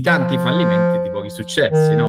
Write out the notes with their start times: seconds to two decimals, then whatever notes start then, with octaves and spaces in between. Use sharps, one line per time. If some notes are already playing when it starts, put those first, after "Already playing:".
0.08 F3
1.71 D#3